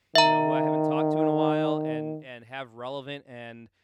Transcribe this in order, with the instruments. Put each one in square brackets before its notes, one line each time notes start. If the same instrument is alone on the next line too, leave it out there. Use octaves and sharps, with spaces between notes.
[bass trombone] D#3 [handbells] E5 A#5